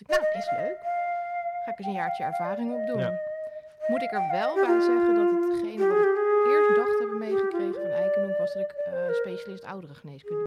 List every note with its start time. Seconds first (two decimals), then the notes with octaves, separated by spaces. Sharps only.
0.09 D#5
0.22 D#5
0.35 F5
0.47 F5
0.59 D#5
0.84 F5
1.83 G5
1.95 G5
2.08 F5
2.20 G5
2.32 F5
2.45 D5
2.69 D#5
3.81 D#5
3.97 F5
4.14 G5
4.30 F5
4.42 D#5
4.55 G4
4.67 F4
5.78 G4
5.91 G#4
6.03 G4
6.16 G#4
7.27 G4
7.52 F4
7.77 D5
8.76 D5
8.92 C5
9.09 A#4
10.25 G#4